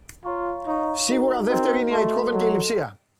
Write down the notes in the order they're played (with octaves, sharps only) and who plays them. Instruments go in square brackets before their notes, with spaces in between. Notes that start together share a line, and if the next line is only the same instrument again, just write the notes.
[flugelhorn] F4 [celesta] C#5 F5 A#5 C#6
[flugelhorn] D#4 [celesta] C#5 F5 A#5 C#6
[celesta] D#4 F#4 A#4 D#5 A#5
[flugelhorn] C4 [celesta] D#4 F#4 A#4 D#5 A#5
[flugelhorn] A3 [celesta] F#4 A4 D#5 A5 C6
[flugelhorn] F#3 [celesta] F#4 A4 D#5 A5 C6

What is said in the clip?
Σίγουρα δεύτερη είναι η Αιτχόβεν και η Λιψία.